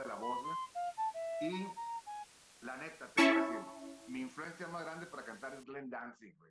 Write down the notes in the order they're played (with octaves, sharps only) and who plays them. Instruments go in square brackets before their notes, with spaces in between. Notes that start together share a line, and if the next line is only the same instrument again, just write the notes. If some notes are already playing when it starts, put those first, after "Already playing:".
[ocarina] C#5
B5
C6
F5
A5
E5
A#5
A#5
G#5
[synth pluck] C#4 E4 E5 A5 C#6